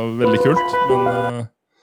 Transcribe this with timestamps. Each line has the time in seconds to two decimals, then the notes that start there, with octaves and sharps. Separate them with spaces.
0.24 F4 B4
0.40 B4
0.57 B5
0.73 B4 B5
0.90 G4
0.99 B4
1.06 F5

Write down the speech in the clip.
veldig kult. Men uh,